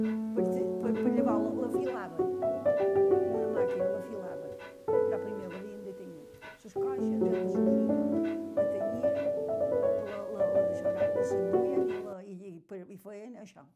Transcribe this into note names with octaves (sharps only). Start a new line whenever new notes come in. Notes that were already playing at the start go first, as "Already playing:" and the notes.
Already playing: A3
F#3
F#3
A3
A3
B3
C#4
E4
E4
F#4
F#4
E5
D5
G4
G4
F#4
A4
B4
C#5
A4
B4
G4
A3
F#3
F#3
G3
A3
C#4
D4
E4
D5
E5
D5
D5
D5
A4
E5
D5
B4
C#5
D5
D5
D5
D5
B4
G4
F#4
F#4